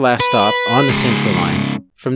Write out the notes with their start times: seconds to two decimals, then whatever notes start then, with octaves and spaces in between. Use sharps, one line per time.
0.20 B4
0.90 G#2 C#3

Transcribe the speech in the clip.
last stop on the Sintra line, from